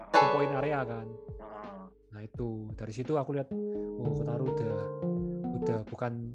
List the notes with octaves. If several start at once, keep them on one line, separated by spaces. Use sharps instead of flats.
G#4 A4 B4 C#5 D5
G#3
D#4
D3
A#4
C5
F3
B3
A4